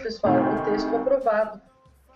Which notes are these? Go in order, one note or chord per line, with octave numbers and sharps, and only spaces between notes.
D2 A2 C3 D#3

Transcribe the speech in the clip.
pessoal, o texto aprovado.